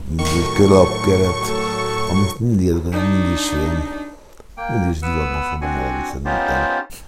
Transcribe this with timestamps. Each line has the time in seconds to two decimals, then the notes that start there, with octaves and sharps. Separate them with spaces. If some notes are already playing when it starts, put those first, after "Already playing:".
0.19 A2 D#3 F#3 A3 C#6
1.47 A4
2.92 D4 D#4
4.57 A#3 G5
5.02 B3 B4 F#5 E6
5.61 C4 D4 F#4 F#5 G#5
6.25 B3 C#4 D#4 F4 G4 C5